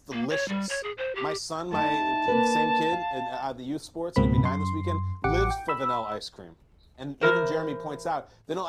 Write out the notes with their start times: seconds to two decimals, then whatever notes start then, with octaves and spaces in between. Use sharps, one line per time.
0.13 A#3
0.30 C#5
0.48 G3
0.69 C#5
0.83 G#4
0.98 C5
1.15 G4
1.73 A3 D#4 E4 A5
2.28 A#3 D4 B4
2.92 F5
4.16 C#2 G#2 B2 A#3 C4 B5
4.44 F#2 C6
5.24 A1 G4 F#5 D6 C#7
5.51 G5
5.68 B5 E6
7.21 E3 A#4 C5